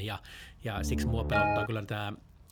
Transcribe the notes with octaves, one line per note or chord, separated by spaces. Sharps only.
D2
G#2 D#5 G#5 F6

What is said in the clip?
ja, ja siksi mua pelottaa kyllä tämä